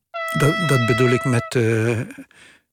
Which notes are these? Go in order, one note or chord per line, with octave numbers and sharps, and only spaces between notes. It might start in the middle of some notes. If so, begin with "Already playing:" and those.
E5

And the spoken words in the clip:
Dat, dat bedoel ik met, uh,